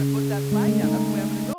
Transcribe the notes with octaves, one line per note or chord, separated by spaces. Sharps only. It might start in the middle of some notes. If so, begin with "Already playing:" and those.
Already playing: C#3
G#3
A3
D#4